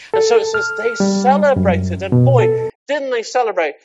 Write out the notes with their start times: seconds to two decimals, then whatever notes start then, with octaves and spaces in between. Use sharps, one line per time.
0.14 A4
0.54 F6
1.00 G3
1.56 F#2
2.12 B2
2.39 A4